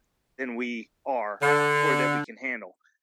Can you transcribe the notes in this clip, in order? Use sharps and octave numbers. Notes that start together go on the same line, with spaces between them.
D3